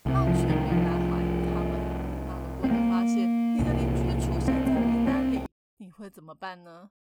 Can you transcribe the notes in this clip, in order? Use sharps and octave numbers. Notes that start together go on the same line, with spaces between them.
C2 C3
F3
D#3
F3
C4
A#3
C2 A#2
C4
C4
A#3
C4